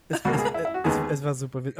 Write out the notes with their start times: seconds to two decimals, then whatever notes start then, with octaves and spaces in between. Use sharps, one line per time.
0.25 C#2 B2 A#3 F#4
0.39 G#4
0.54 E4
0.65 E4
0.74 F#4
0.84 D#2 D#3 G#3 B3 G#4